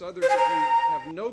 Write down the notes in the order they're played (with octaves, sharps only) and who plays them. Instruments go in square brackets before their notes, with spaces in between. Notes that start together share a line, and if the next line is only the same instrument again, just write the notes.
[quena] C5
G#5
A#5